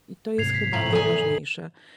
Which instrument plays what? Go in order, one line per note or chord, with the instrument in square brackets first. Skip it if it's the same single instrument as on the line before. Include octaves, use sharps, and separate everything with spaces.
[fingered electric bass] G#2 C3 [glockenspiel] G#6 C7 F7
[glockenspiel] B6
[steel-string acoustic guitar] F2 A2 [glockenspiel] A#5 F#7
[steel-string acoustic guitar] E2 G#5 [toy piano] A4